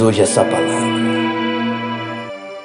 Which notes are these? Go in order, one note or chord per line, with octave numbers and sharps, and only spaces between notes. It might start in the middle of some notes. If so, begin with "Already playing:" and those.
A#2 A#3 E4 B4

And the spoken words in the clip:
hoje essa palavra.